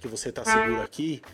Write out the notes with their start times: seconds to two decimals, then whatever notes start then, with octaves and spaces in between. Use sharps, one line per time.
0.47 A3